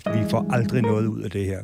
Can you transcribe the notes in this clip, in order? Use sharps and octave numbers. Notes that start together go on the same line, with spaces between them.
G2 E3 G#3 D#5
A#4